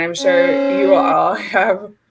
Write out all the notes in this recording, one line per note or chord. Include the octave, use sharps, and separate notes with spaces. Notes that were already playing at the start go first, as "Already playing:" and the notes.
C#4 C5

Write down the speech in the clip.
I'm sure you all have